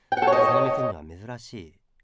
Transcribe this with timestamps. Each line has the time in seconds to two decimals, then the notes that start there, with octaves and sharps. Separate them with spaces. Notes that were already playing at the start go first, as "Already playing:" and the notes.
0.12 G5
0.17 F#5
0.22 A4
0.27 C#5
0.32 D#5